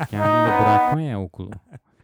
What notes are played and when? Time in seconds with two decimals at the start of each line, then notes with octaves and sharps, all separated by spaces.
0.18 D#4
0.47 B3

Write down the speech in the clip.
Kendini de bırakma ya okulu.